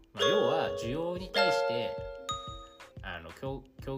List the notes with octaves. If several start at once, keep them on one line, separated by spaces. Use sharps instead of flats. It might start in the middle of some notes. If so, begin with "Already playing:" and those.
G#4 A#4 B4 C#5 C#6
A#4 C#5 F5 A5 F6
D#6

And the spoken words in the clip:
まあ、要は需要に対してあの供